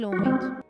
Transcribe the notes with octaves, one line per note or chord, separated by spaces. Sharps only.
F#4
G3
C4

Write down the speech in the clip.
לאומית.